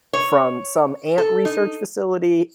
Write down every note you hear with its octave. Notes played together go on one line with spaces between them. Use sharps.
C#5
A4
D#4